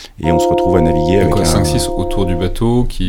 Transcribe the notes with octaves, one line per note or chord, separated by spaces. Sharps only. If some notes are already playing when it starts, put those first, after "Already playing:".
D#4 F4 C5 F5 A#5